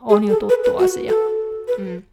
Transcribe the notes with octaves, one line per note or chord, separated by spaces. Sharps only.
G#4
A4
B4
B4
F#4
A4
B4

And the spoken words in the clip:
on jo tuttu asia. Mm.